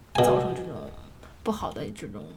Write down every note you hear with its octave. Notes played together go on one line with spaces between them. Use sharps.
B2 G#5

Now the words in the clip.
造成这种不好的这种